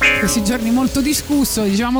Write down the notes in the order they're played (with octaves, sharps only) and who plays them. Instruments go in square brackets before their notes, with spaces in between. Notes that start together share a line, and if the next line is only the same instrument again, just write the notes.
[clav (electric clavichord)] C4 D4 G#4 C#5 D5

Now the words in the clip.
questi giorni molto discusso diciamo